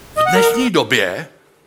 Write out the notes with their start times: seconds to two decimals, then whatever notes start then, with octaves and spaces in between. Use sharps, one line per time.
0.17 D#5
0.26 F#5
0.35 A#4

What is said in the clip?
v dnešní době